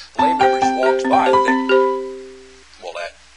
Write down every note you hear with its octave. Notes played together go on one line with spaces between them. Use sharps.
C4 A5
G4 C5 G5
C4 G5
G4 C5
C4
G5
A5
G4 C5
B5
C4
G4 C5